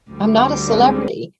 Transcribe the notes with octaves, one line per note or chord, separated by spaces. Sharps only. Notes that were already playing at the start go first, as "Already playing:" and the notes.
D2 D3 G3
D4
G#3 C4